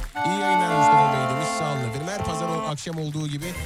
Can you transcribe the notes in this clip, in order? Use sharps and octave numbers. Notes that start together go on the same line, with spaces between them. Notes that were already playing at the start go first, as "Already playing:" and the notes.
D4 F#5
F#5
A3
F5
C4 F5
A3
C4
A3